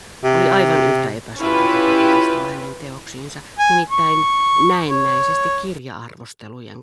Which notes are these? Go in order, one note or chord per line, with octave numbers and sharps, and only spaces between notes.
C3
C#4 E4 F4 G4 B4
G#5
C#6
C#5